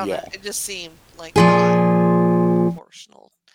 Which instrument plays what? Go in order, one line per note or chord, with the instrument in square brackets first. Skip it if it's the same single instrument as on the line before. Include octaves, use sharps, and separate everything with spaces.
[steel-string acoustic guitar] A#2 F3 G#4